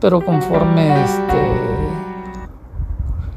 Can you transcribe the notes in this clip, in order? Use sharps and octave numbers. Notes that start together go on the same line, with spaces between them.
G4
F#3 F#4
G3 G4
F#4
G3 G4
F#3 F#4